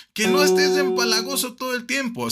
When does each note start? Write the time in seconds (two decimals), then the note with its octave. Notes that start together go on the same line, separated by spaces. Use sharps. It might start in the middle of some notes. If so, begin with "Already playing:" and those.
0.25 F#3